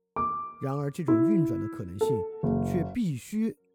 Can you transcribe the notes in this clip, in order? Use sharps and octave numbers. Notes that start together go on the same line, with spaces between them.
D6
E4
A4
F#1